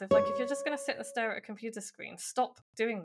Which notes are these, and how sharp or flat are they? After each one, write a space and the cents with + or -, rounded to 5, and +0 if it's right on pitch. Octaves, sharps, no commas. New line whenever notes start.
C#5 +10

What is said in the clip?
If like if you're just to sit and stare at a computer screen, stop doing